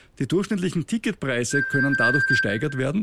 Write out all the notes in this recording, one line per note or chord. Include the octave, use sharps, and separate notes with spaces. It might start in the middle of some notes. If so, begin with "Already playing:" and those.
G6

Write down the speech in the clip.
Die durchschnittlichen Ticketpreise können dadurch gesteigert werden.